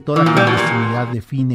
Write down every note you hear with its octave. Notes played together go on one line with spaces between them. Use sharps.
E3
A#2
G3
B2
A#2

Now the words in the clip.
toda clandestinidad define